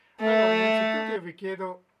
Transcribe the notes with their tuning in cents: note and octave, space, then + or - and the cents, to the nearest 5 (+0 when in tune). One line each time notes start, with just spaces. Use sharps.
A3 +0